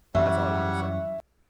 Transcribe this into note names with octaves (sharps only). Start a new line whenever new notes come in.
F#2 E3 G3 C#5 E5 F#5